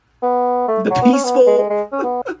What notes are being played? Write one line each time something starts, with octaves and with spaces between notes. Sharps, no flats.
B3
A3
F#3
B3
C#4
B3
G#3
G#3
G#3
C#4
B3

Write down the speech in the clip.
the peaceful